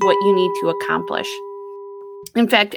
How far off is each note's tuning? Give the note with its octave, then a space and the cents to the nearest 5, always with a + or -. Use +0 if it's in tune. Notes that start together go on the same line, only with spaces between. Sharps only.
G4 +40 B5 +0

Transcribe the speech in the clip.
what you need to accomplish. In fact,